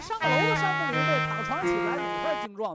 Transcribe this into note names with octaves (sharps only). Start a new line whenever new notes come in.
D#3 D#4
C#4
D#3 C4
C4
F3 A#3
G#3